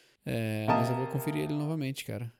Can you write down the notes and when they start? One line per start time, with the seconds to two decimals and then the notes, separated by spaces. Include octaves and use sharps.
0.68 C3 A#3 A#4 D#5 A5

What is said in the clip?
É, mas eu vou conferir ele novamente, cara.